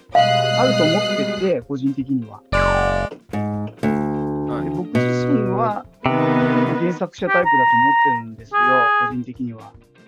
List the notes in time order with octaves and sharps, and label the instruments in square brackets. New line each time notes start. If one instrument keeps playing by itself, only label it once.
[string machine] B2 G3 G#3 [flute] D#5 [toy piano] F5 [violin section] D#6 F#6 C7
[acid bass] F#1 [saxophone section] G#3 D5
[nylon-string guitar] G#2
D2
B2
[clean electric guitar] C3 [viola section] D#3 B3 B4
[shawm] G4
A#5
G#4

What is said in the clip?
あると思ってて、個人的には。はい。で僕自身は、まあ、原作者タイプだと思ってるんですよ、個人的には。